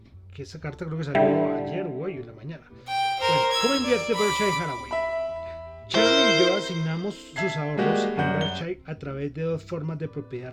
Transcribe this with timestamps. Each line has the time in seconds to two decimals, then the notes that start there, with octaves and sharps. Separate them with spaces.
1.15 D3 G3 E4
2.87 G5
3.20 A#4 C5
3.52 E6 G#6
3.84 D5
4.14 B5 D6
4.91 E5 B5
5.95 E4 A#4 C5
7.36 E5 A5 G#6 C7
7.77 G3 G#3 A#3 F#4 G4
8.17 F#2 G3 F#5 G6
8.41 G7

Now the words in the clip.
Que esa carta creo que salió ayer o hoy en la mañana. Bueno, ¿cómo invierte Berkshire Hathaway? Charlie y yo asignamos sus ahorros en Berkshire a través de dos formas de propiedad